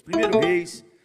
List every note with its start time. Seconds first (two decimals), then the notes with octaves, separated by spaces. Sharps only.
0.13 E4
0.23 G#4
0.33 A3
0.43 G4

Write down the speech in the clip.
Primeiro Reis,